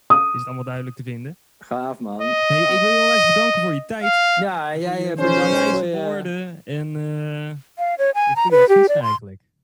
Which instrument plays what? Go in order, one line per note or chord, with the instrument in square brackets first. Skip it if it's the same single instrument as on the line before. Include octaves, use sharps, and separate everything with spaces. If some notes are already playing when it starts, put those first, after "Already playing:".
[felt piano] D#6
[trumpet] D#5
F5
[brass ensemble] B1 C#4 C5
[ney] F5
C#5
G#5
A#5
B4
G4
D5
C6